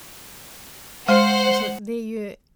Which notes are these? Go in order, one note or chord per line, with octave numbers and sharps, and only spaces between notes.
G#3 C5 F#5